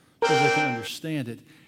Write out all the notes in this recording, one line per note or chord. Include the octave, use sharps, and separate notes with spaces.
C4 D4 A#4 G5